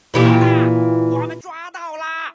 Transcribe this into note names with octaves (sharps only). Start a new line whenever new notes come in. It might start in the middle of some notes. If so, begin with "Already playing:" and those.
A#2 E3 G4